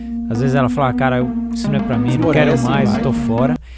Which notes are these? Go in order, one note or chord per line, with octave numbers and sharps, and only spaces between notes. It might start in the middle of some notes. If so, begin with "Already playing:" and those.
Already playing: A#3
B3
B3
A#3
G#3
A#3
B3
D#4
C#4
B3
A#3
A#3
G#3
A#3
B3